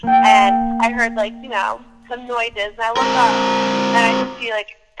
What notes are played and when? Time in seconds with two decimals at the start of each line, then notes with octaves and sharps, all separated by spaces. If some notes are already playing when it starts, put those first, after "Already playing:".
0.03 A#3 G5
2.97 C4 A#4